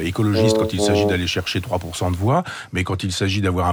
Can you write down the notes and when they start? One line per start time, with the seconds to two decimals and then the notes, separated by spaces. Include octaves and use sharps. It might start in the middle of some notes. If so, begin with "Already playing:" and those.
0.34 A2
0.78 G#2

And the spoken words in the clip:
écologiste quand il s'agit d'aller chercher 3% de voix, mais quand il s'agit d'avoir un